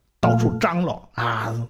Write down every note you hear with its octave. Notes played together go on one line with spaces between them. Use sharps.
A#2 F3 A3 F5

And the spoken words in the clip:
到处张罗啊，